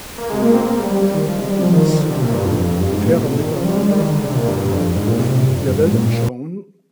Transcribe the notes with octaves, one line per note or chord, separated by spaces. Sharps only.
A#3
G#3
A#3
C4
A#3
G3
G3
G3
D#3
F3
G#3
G3
F3
D#3
D#3
D3
C3
A#2
G2
F2
F2
F2
G2
G#2
A#2
C3
D3
D#3
F3
G3
G#3
G3
D#3
D3
C3
A#2
G2
G2
F2
G#2
A#2
C3
C3
G2
F2
G2
G#2
A#2